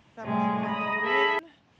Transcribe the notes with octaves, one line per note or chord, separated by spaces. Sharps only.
A2 C3 G3 G#3
A#5 B5 D#6
G#4 A4 E5 B5